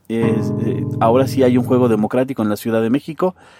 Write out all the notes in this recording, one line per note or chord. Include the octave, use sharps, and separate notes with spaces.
G#2 B2 D3 G#3